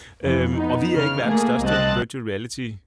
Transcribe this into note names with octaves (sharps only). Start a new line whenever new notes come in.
F2 E3
B3 D#4
C#3 F6
A3 A#3 G#4
C2 C4 D#5 A5 F#6 A6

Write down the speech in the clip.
Øhm, og vi er ikke verdens største virtual reality